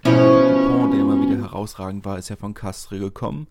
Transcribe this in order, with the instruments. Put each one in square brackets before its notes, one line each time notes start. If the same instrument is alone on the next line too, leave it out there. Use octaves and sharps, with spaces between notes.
[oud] B2 F3 E4 [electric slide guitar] C#4